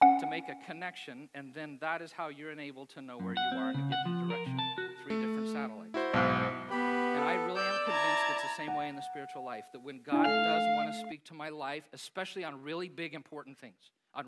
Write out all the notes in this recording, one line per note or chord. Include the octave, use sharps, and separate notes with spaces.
C#4 F#5
F#2
F#5
C4
C#3
F#5
F3
A#4
C3
A5
F#4
A3
E4 F#4 C5
B1 G#2
B3 G4 B5
A4
D5 E6 G6
E4 A5 A#5 G#6
F#5
D4 E4 G#5
A3 F5